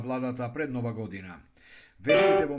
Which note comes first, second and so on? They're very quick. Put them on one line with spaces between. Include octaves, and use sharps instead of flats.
D5 F#4 G4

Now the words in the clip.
владата пред нова година. Вестите во